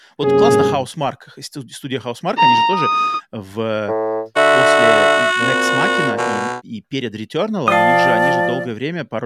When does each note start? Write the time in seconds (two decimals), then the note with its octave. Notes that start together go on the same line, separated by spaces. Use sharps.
0.22 F#2 C3 A#3 C#4 G#4
2.38 A#5
2.75 D#6
3.88 A2
4.36 D3 F#4 E5
5.40 A#2 C4
6.18 B2
7.68 F3 D5 F5 G5 A5 D#6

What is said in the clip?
Вот классно mm-hmm. Housemark, студия Housemark, они же тоже в после Next Machina и, и перед Returnal, у них же, они же долгое время, пару